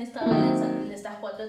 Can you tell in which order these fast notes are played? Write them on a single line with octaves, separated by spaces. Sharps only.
E4 A#3 D#3 F#3 C4